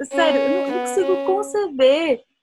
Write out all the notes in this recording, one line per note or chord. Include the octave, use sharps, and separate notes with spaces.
C#4
B3
C#4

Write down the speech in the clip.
Sério, eu não, não consigo conceber